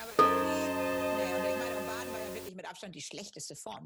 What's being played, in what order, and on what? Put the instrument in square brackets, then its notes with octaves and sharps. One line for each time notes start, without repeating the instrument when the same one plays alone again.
[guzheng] F#2 [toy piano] A4 [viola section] C5 D#5 A5